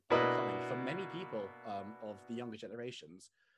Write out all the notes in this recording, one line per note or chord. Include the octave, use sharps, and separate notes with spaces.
B2 A#3 D4 E4 B4 D#5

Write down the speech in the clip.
are becoming. For many people um, of the younger generations